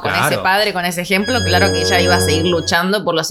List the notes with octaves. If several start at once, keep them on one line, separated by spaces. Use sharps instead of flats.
F#2 G#6